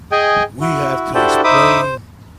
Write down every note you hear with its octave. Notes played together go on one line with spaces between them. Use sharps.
G#4 D#5 G5 G#5
E4 F#4
D4 E4 F#4 G4 A4 C5
D#4 C5 E5 B5 D6 D#6
C5